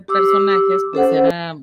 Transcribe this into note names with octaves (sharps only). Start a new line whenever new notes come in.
G4 D6 E6
C#4 A4 C5 F#5